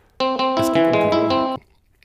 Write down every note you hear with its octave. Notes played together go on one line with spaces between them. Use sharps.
C4
C4
E4
E3
G#3
E4
C4